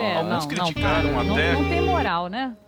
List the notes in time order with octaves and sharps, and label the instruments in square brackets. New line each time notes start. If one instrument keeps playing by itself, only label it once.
[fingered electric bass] F#1 F2 B2 [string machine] C#4 G#4 A#4 [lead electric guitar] D4
[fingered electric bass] E2 [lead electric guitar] G4